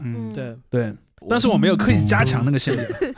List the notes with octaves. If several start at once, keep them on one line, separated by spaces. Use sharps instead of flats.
G#3
G#2
C3